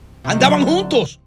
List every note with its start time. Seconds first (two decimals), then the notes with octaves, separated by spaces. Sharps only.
0.24 C3
0.32 D#3
0.40 F#3
0.47 D3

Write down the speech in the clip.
Andaban juntos.